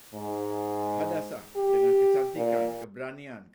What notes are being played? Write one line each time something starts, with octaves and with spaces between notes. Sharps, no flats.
G#2
G4
A#2